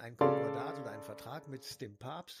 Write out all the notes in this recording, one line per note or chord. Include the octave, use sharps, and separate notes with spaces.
C#3 A4 D5 F5 C6